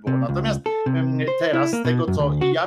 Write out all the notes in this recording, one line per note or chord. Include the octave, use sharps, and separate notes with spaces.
C3
C#2
A4
C3
C5
E4
A#3
B2
F#2
D2
F#4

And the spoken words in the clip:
było. Natomiast teraz z tego, co ja